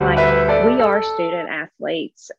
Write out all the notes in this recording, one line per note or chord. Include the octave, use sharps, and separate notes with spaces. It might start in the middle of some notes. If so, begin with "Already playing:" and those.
Already playing: D2 D3 G3
B4 E5
A4 D5
A4